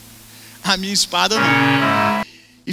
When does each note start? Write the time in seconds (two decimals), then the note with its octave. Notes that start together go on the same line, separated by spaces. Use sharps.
1.35 A#2 C#3 C#4
1.80 G#2 E4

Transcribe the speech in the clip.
A minha espada não. E